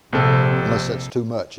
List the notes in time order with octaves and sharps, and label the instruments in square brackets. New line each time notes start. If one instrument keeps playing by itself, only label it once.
[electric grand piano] A#1 C4 A4 [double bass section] C3